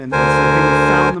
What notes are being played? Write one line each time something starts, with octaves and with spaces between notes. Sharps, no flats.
D2 D3 A#4 C5 G#5